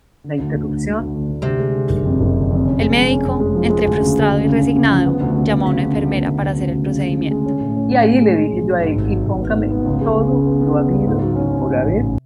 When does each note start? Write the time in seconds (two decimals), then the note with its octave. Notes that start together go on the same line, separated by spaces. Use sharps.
0.24 D3
0.39 D2
0.54 D2
0.69 D2
0.85 D2
1.00 D2
1.15 D3
1.30 D2
1.45 D3
1.59 G#3
1.75 D3
1.89 F#1
2.05 F2
2.20 F#1
2.35 D3
2.51 F2
2.65 C#4
2.81 G#3
2.96 F2
3.11 C#4
3.25 F2
3.40 G#3
3.55 F3
3.70 G#3
3.85 D2
4.00 C#3
4.16 D2
4.30 G#3
4.45 C#3
4.60 D2
4.76 C#3
4.90 F3
5.05 B3
5.21 D2
5.36 C#3
5.50 B3
5.65 C#3
5.81 C#3
5.96 D2
6.11 B3
6.25 D2
6.40 D2
6.56 C#3
6.70 D2
6.86 C#3
7.00 G#3
7.16 C#3
7.31 G#3
7.46 C#4
7.61 A2
7.76 C#4
7.91 A2
8.06 G#3
8.22 G#3
8.36 C#4
8.51 B1
8.66 F#3
8.81 G#2
8.96 G#1
9.11 F#3
9.27 G#1
9.41 B3
9.56 G#2
9.71 B3
9.86 C#2
10.01 G#3
10.16 C#3
10.31 C#3
10.46 B3
10.61 B3
10.77 B3
10.91 C#2
11.07 G#2
11.21 F#3
11.36 C#4
11.51 C#4
11.66 G#2
11.82 A1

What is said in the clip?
la interrupción. El médico, entre frustrado y resignado, llamó a una enfermera para hacer el procedimiento. Y ahí le dije yo a él, y póngame todo lo habido y por haber,